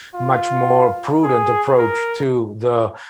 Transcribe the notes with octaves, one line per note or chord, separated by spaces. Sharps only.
F4
G#4
A#4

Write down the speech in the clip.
much more prudent approach to the